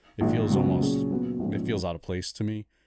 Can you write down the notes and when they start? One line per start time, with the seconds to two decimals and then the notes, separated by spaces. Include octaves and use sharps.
0.21 A#1 G#2 D#3 G#3
0.50 C#2 C#3 F#3 B3 F#4
0.80 A#2 F#3 C#4 G#4
1.10 A#2 F#3 B3 F#4
1.39 A#1 G#2 F3 G#3 C#4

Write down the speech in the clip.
It feels almost it feels out of place to me